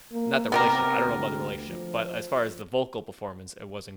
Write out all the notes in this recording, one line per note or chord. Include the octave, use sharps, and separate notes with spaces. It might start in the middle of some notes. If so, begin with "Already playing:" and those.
A#3
C3 B3 G4 A#4
D2
F3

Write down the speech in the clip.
Not the relationship. I don't know about the relationship, but as far as the vocal performance, it wasn't